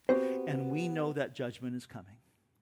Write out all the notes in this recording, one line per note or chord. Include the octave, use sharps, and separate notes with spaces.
B3 C4 F#4 G4 C5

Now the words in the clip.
and we know that judgment is coming.